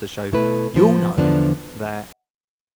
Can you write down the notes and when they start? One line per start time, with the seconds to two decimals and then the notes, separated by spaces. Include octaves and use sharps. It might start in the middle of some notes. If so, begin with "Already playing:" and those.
0.32 B2 A3 E4 B4
0.75 A2 F3 B3
1.17 E2 D3 F3 B3 D4